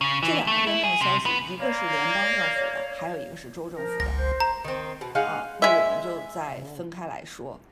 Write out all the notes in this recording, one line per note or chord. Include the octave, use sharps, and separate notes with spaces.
C#3
E3
A3
E4
G#4
C3
B3
A#3 C#5 D5 F5
F3 A#4
G1 C#2 A#6
C5
A#5
D#3 C4
B2
G#3 D#4 F5 F#5
G#3 E5